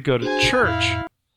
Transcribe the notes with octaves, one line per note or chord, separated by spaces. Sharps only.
D4 F#4 G#4 C5 G#5
F2 A2 E4 F5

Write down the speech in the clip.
go to church.